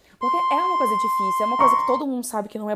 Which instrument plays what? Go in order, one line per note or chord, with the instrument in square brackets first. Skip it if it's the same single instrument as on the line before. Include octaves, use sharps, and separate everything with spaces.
[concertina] C6
[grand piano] A#5 C#6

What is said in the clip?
Porque é uma coisa difícil, é uma coisa que todo mundo sabe que não é